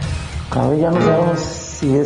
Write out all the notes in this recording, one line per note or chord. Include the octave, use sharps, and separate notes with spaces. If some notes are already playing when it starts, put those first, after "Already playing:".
A#2
G#3
D#3